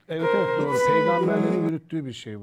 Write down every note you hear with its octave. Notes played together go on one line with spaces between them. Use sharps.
A#4 C5
B4 B5
F#3 G#3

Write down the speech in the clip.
Evet evet doğru. Peygamberlerin dediği, yürüttüğü bir şey bu.